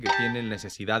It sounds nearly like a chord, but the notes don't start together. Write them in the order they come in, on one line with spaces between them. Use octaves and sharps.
G4 A#5 A5